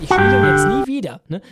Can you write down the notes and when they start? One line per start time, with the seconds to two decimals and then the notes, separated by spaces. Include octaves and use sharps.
0.10 F#4
0.18 G2 G4
0.43 D3